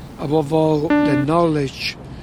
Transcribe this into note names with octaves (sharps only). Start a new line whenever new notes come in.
D4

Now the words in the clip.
above all, the knowledge